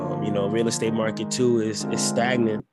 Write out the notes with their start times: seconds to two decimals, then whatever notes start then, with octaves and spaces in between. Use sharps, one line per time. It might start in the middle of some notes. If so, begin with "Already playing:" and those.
Already playing: D3 F3 A#3 D4
0.85 D#3 G#3 D#4
1.80 D3 G#3 C4 F4 A#4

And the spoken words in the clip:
um, you know, real estate market too is is stagnant.